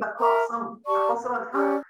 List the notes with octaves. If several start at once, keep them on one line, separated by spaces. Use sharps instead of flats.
A#4 E5 A#5
G4 D5 A5 C#6
C#4 G4 D5